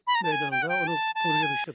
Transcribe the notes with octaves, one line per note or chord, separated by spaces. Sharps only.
B5
A#5
A5
G#5
G5
F#5
G5
A5
A5
G#5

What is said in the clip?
meydanda, onu koruyacak dışta